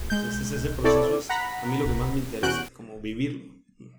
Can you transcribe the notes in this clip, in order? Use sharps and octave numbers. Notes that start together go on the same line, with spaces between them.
G#3 G6
C4 E4 A4 C#5 D5
F#5 A#5 B5 B6
E2 C#4 F#4 F#6 G6 D7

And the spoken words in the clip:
Entonces ese proceso es a mí lo que más me interesa, como vivirlo.